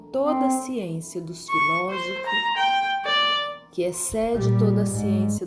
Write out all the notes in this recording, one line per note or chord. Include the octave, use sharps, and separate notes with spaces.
C4
C#6
C5
A#5
G5
D5
A#2 G3
G#2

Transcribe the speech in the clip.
toda a ciência dos filósofos, que excede toda a ciência